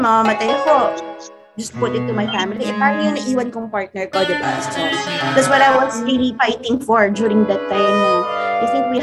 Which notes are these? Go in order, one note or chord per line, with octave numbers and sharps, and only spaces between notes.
F#4 G#4
C#5
E3 G#3
B2
A3
G#3
D4
C3
G#2
C#4
G#4
D4
C3
F#3
A3
C#4 D4 E4 G#4 B4
A4 B4 D#5
G2 B4 D5 F5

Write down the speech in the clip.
mamamatay ako, just put it to my family. Eh, paano yung naiwan kong partner ko, di ba? So, Yeah. that's what I was really fighting for during that time na I think we